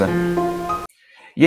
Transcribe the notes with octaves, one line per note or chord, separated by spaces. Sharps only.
F3
F4
D#6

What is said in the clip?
amei. E